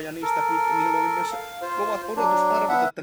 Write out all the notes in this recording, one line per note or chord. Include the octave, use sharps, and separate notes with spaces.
A4 A#4
F5
F4 C5
F#3 D4
B3 E5 F#5